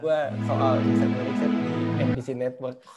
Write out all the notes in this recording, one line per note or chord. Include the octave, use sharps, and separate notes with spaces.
A2 G#3 B3 E4
A2 E3 B3 D#4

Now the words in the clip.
gue soal riset meriset di NBC Network.